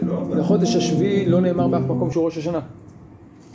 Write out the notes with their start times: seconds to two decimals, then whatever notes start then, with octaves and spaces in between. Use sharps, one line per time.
0.02 F3
0.17 C#4
0.34 F3
0.49 F3
0.65 A#3
0.81 F3
0.96 C3
1.12 F#3
1.28 C3
1.44 F#3
1.59 C3
1.75 C3
1.91 B3